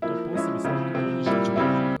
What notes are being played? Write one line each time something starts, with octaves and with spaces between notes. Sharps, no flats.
F3 A#3 E4
F3 G#3 C#4 E4
C#3 F3 C4 E4
C3 F3 C4
A#2 G3 A#3 E4
C#3 G3 C4 E4